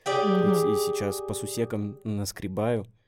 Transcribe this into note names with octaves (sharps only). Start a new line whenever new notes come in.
G4 G#4 D5